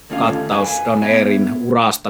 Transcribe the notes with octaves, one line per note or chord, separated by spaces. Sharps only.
D#2 D3 A3 C#4 F4 F5
B4 F5 G#5
B3 C#5 E5